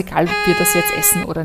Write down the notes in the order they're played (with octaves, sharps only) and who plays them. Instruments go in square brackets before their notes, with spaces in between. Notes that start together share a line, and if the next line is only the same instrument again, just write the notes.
[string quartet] G#4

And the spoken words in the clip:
egal, ob wir das jetzt essen oder